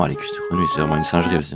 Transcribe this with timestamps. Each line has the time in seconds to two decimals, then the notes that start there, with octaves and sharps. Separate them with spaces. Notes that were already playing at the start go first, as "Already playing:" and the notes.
0.13 G#4
0.27 G#4
0.52 C#6
0.73 C#4
0.88 G#5
1.17 B3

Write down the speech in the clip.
Les cuisses de grenouille, c'est vraiment une singerie aussi.